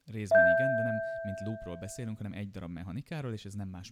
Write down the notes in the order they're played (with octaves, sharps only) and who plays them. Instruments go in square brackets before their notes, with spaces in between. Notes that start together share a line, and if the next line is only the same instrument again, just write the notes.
[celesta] E5 G6